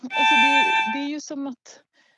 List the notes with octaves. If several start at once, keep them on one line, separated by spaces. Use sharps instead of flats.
G5 A5